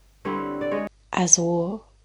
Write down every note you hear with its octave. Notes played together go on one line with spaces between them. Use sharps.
D3 G3 C4 E4 B4 C#5
D5
G#3 C#5 D#5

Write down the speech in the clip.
Also